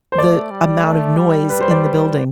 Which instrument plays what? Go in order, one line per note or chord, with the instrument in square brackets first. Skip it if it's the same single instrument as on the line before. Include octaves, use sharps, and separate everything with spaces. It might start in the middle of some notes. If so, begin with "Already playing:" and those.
[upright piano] C5
[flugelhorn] A3 [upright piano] D5
[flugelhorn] G3
A3
G3
[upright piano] B4
C5
D5
B4